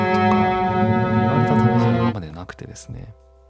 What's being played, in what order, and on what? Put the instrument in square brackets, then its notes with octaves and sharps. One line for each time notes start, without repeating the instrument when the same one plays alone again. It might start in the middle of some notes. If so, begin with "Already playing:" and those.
Already playing: [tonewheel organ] G#2 G#3 [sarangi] F#3
[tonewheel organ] G3
[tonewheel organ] G#2 G#3 [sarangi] F#3
[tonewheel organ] A2 A3
A#2 A#3
A2 A3
A#2 A#3
A#2 A#3
A2 A3
A#2 A#3
[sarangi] F3